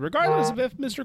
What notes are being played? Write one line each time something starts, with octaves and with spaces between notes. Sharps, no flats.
D#3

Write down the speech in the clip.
regardless of if Mr.